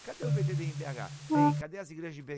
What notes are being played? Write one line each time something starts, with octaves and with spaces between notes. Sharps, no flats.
D3
C#3
D#4
D3 D4